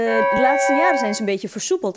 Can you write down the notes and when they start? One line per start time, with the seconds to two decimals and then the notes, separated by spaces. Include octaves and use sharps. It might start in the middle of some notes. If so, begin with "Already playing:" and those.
0.05 C#5 G5 B5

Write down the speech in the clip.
de laatste jaren zijn ze een beetje versoepeld.